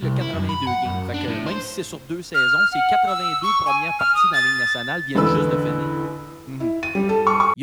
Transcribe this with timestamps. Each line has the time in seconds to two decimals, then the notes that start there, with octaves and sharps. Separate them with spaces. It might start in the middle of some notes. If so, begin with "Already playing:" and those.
0.03 C2
0.21 E4
0.34 F#2
0.49 B5
0.67 F#5
0.85 F#2
1.14 D4
1.28 A2
1.46 C5
2.34 F6
2.72 F#5
3.07 E6
3.43 C#6
3.66 G#5
3.99 F6
4.15 D#6
4.33 A6
5.15 A1 E2 D3 B4 B5 E6
6.60 E4
6.83 D#7
6.95 G3
7.09 A4
7.27 C#6
7.40 C#6